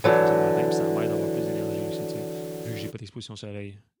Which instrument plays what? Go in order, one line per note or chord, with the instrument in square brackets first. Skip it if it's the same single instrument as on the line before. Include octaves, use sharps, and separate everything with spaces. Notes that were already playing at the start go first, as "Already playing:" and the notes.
[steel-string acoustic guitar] D3 E3 F#3